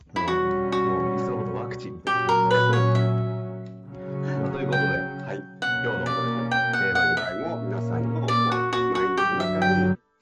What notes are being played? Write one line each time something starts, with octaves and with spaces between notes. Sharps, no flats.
E4
B2 G3 C#4 F#4
F#4
A#2 F#3 C#4 G4
A#4
B4
C#5
E5
C#3 F#3 C#4
G5
B2 A#3 C#4 F#5
D5
G5
F#5
F#5
E5
A#2 A#3 C#4
D5
F#4
F#4
F#4
G2 D3 F#3 G4
E5
G5